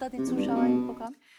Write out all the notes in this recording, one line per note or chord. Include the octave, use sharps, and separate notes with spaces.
C3
E2
G2
C3
B2